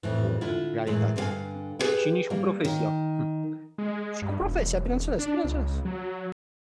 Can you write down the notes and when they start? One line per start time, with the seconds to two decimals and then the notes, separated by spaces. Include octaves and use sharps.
0.03 F2 A2 E3
0.41 D3 E4 F4
0.87 F#2 A2 E3 G#3
1.16 G2 D3 D#4 F#4 F5 G#5
1.79 E4 G4 G#4 B4 G#5
2.30 G3 A#3
2.65 D#3
3.78 G#3
4.22 G2
4.41 E1
5.19 D4
5.44 C#2
5.85 F#3